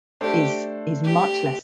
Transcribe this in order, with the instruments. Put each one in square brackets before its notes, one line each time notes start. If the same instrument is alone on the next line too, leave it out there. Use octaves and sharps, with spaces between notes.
[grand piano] A3 D4 A4 C5 [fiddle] G4
[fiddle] G4